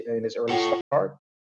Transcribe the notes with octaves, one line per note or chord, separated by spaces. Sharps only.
F4 A4 C#5 F#5 G5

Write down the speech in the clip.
in his early start